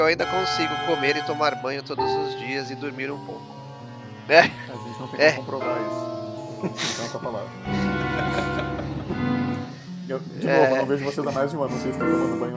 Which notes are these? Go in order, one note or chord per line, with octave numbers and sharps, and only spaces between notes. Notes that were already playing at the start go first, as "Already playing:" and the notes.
A4 F#5 G#5 C6
G4 A5
E4 F4 A4 C5 D#5 E5
C#2 G2 D#3 G3 F4 F#4 B4 F#5
G2 C#3 A3 B3 F4
A#3
F2 D3 A#3
A#3 E4 F#4 B4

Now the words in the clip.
eu ainda consigo comer e tomar banho todos os dias e dormir um pouco. É. A gente não tem é. como comprovar isso. Então, essa palavra. Eu, de é... novo, eu não vejo vocês há mais de um ano, não sei se estão tomando banho